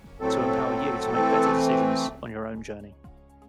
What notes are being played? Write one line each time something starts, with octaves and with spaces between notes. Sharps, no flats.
A2 F#3 A3 C4 A4
E3 A3 C4